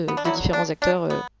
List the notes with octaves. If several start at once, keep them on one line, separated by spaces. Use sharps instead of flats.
B3
D4
D3 F#3 B3 E4
D4
D4
B3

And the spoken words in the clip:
euh, des différents acteurs